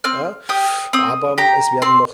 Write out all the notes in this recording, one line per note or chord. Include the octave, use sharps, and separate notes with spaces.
C4 F6
G4 D#6
C4 D#6
G4 A#5
C4 C6